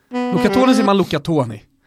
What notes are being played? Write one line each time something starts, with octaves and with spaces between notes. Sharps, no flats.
B3
B3
G3
C4